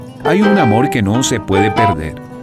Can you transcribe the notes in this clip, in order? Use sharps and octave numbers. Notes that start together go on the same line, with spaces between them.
A4
D#4 E4 G4 C5
G4 G5
D#4
G#4 A4 G5
E4 F5 B5